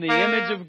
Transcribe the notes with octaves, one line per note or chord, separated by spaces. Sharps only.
A#3